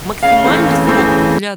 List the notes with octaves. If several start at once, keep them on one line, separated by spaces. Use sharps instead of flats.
C#3 F5
E3 A3 C4
C#3
E3 A3 C4
C#3